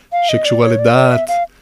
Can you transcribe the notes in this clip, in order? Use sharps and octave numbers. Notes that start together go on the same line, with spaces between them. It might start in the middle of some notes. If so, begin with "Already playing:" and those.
F5
D#5
D5
C#5
D5
D5
E5
F5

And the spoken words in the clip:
שקשורה לדת,